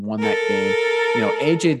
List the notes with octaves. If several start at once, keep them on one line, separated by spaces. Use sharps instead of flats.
A4 A#4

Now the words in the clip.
won that game. You know, AJ